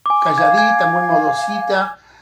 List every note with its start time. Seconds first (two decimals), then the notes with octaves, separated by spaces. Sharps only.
0.06 G#5 D6
0.38 F5 G#6
0.58 G#5 G#6